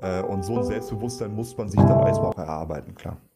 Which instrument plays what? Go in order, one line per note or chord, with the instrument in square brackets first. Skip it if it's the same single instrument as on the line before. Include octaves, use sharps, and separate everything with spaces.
[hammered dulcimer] G4
[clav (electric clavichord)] B3 [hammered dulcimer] G5
[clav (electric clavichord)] G1 C2 G#5 [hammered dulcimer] G#3 A3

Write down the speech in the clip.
Äh, und so ein Selbstbewusstsein muss man sich dann erstmal auch erarbeiten, klar.